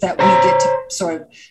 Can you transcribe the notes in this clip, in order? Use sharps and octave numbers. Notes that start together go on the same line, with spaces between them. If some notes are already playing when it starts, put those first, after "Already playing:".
C5 C#5 A#5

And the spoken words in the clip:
That we get to sort of